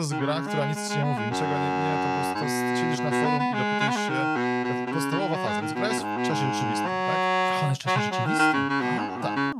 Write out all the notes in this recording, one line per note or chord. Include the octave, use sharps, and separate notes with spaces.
D#3
C#3
C#3
G#3
G#3
G#3
G#3
B3
G#3
F#2
G#2
B2
B2
B2
B3
B3
G#3
G#3
B3
G#3
D#3
B2
B2
B2
C#3
C#3
D#3
F#3
G#3
D#3
B2
B2
F#2
G#2
B2
G#2
F#3
F#3
G#3
F#3
D#3
D#3
C#3
C#3
B2
G#2
F#2
B2
G#2
C#3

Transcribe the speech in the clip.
jest gra, która nic ci nie mówi, niczego nie, nie to po prostu to siedzisz na forum i dopytujesz się, podstawowa faza, więc gra jest w czasie rzeczywistym, tak? a on jest w czasie rzeczywistym. A, Tak.